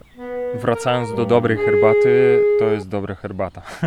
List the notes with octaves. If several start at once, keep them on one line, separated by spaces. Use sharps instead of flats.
B3
A#4
G2
G#4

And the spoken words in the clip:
wracając do dobrej herbaty, to jest dobra herbata.